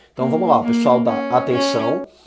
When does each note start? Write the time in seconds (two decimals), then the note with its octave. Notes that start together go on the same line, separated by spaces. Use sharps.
0.17 A#3
0.63 A#3
1.07 C#4
1.51 C#4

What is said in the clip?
Então vamos lá, o pessoal dá atenção,